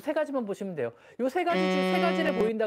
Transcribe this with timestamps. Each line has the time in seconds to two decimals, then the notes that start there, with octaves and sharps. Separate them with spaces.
1.51 F#3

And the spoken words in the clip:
세 가지만 보시면 돼요. 요세 가지 중, 세 가지를 보인다